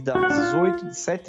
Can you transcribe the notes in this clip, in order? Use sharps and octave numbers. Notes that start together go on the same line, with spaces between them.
F#4
F#5
D4
F4